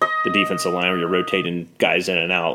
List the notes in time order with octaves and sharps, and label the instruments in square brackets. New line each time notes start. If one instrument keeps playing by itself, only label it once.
[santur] D#5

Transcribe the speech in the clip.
the defensive line where you're rotating guys in and out.